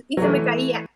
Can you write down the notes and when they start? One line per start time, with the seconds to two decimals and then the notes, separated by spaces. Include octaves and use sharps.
0.17 F#3
0.22 E3 A3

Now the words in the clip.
y se me caía.